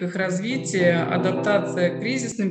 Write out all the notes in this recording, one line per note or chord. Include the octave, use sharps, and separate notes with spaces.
D#3 F#3
C3 E3
B2 D#3
C3
B2 D#3
C3 E3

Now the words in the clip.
их развитие, адаптация к кризисным